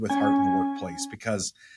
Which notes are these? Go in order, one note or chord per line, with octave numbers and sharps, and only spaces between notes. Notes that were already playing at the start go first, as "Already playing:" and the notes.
C#4 G#5